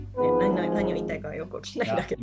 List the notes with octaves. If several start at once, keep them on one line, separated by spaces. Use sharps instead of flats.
G#1 G#2 F3 G#3 B3 B4
G#3 G#4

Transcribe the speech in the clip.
ね何の何を言いたいかはよくわかんいやないんだけど。